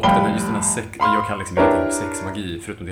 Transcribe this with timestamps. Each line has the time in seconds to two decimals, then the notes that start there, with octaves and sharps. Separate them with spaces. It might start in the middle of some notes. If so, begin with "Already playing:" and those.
0.03 F1 G3 F5 G5 B5 G7
1.00 F5 B5 C6 F6
1.57 D4 E4 G4 A#4 B4 C#5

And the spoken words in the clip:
Och den här, just den här sex, jag kan liksom ingenting om sexmagi förutom det